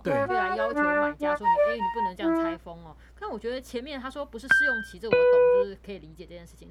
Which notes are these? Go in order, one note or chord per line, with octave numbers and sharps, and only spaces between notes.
C#4
F#4
C#5
D4
D4
A#5
D5
A#5
E4
G6
B4